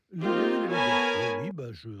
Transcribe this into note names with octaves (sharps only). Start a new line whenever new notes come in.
A#3 C4 D#4 F4 G4
B3 A#4 C#5 G#5 A5 B5